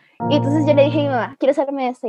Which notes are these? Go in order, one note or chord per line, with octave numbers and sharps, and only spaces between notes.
A#2 F3 A#3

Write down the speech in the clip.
Y entonces yo le dije a mi mamá, quiero hacerme esto.